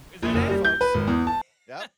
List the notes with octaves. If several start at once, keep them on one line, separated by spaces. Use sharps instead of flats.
A#1
F#1
G3
G6
B4
G#1
E2
A5